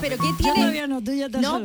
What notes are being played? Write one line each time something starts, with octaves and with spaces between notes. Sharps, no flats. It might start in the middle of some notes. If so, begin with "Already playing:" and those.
E3 C#6
A5
A3 C#4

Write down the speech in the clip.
pero ¿qué Yo tiene? todavía no, tú ya te has no, salvado.